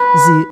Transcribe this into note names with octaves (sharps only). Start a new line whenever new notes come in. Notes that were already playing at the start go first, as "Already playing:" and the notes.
Already playing: B4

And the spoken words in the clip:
sie